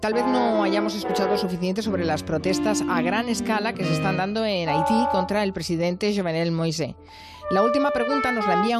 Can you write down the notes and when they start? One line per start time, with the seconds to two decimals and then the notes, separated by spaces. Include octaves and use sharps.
0.12 F3 G#3
0.50 F2 F3 E4
1.01 D#2 F#3 B3 G#4 A#4
1.83 F#2
2.41 D3 D4 F4
2.92 B3
3.32 G3 A#3
3.78 D#3 C4 D#5
4.66 C#4 D4
7.43 D5
8.08 A4
8.38 G#4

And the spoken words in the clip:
tal vez no hayamos escuchado suficiente sobre las protestas a gran escala que se están dando en Haití contra el presidente Jovenel Moise. La última pregunta nos la envía